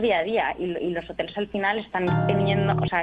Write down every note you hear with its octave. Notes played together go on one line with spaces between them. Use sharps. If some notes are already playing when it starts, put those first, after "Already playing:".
A#1 D#3 F#3 F5 A5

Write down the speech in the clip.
día a día y, y los hoteles al final están teniendo, o sea,